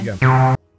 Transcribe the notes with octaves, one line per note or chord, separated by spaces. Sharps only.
C3